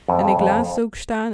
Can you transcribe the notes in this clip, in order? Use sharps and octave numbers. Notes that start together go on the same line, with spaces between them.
F2
F2
F2